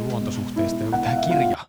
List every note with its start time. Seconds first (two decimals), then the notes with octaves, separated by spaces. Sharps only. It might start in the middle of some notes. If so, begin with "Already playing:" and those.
Already playing: G#3
0.21 B2
0.56 B2 E4 E5
0.92 B2 F#5
1.05 F5
1.17 E5
1.27 B2 F4 F5